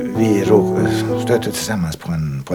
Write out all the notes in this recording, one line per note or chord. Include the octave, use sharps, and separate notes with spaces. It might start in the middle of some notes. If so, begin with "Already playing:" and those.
Already playing: B3
A2
F#3
A2
B3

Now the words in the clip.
vi stötte tillsammans på en, på